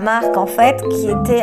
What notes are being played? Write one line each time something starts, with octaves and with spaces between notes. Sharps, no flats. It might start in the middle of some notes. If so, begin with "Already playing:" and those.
F4 B4 C#5 D#5 E5 G#5
G#2 C5 D#6
C4 A4
D2 D3 G3 G#3 F5 D6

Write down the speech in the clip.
marque en fait qui était